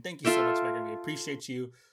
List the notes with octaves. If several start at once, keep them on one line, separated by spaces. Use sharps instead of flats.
F4 A4 E5 G5